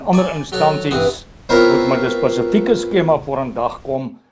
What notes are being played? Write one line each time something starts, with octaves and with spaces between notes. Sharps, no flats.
D5 G#5
F#3 F#4 A4 C#5
G2 E3 C4 F#5 D#6
B3 C4 E4 F4 A#4 C#5